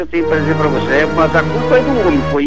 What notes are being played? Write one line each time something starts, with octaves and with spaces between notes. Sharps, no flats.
G2 D#3 A#4
G#2 E3 A#4
E2 D#3
E2 D#3 B4
D#2 D#3 C#5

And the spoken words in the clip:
eu tenho para dizer para você. É, mas a culpa é do homem, foi